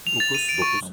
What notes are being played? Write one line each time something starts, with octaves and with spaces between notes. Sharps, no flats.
F7
A6
D#7
D7
C#6